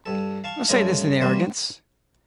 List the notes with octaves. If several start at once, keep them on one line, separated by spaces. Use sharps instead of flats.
G2 A4
F5 A5 C#6
G2 C#3 G#3 A3 A#4
E3 G3 A#3 C5